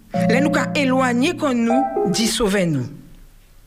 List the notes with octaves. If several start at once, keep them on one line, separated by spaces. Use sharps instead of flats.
A#2 F3 G#3 C#5 F5
E5 G5
F4 G#4